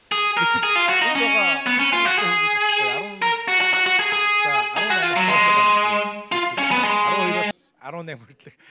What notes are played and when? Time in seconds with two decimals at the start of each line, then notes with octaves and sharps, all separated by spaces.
0.12 G#4
0.37 A#4
0.63 G#4
0.76 F4
0.89 F#4
1.01 D#4
1.15 C#4
1.66 B3
1.79 C#4
1.93 F4
2.05 F#4
2.18 G#4
3.22 A#4
3.48 F#4
3.61 F#4
3.74 F#4
3.86 F#4
3.99 G#4
4.12 G#4
4.77 G#4
4.90 F#4
5.02 F4
5.16 F#3
5.28 G#3
6.32 F4
6.58 C#4
6.71 B3
6.83 G#3